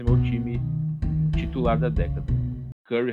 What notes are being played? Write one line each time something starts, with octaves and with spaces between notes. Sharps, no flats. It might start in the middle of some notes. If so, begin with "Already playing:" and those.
B2
D#3
D#3
E3
D#3
C#3
B2